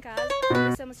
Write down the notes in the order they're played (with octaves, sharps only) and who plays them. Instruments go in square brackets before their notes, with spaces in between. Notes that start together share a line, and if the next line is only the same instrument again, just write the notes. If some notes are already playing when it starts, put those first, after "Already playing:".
[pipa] D5
C#5
C5
[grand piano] B2 [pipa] B4